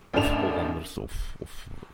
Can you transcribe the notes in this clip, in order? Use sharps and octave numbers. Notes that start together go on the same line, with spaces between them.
A1 F#2 A2 D4 E7 F7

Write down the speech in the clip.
Of Hollanders, of, of